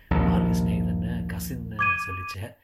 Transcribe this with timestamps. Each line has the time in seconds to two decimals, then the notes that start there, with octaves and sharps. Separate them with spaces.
0.11 A#1 D#2
1.79 D6 G#6 D#7